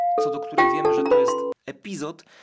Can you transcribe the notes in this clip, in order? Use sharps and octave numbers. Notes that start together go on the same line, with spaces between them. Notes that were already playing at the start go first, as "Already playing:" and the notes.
Already playing: F5
A4
F4 G4 G5
A4 A5
C#4
A#5
B4 B5
C6